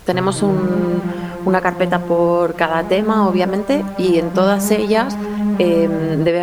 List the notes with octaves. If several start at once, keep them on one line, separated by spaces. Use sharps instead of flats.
C3
F3
D#3
G3
G#3
G3
F3
F3
F3
F3
G#3
G3
G3
F3
G3
G#3
G3
G#3
G3
D#3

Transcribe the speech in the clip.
tenemos una carpeta por cada tema, obviamente, y en todas ellas em, debe